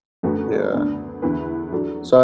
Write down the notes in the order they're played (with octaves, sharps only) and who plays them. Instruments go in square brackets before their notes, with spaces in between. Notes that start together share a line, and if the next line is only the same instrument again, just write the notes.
[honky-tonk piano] F#2 D3 A3 F#4 B4
D2 D3 B3 D4
E2 D3 B3 E4 B4
F#3 D4 A4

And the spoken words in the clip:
Yeah. So